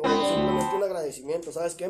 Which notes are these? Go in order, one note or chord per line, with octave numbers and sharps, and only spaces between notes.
C#2 B3 C4
G2 D5
D2
A5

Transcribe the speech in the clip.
O simplemente un agradecimiento, ¿sabes qué?